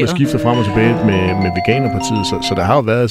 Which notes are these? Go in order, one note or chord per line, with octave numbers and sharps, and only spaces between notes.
D#3 D5
D5
B5
F3 F#5
E3 A4
D5
B5
F#5
F5
F5
C3 F5
F5
A#5
A#5
F5
F5
G5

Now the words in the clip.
nogen, der skifter frem og tilbage med, med Veganerpartiet, så, så der har jo været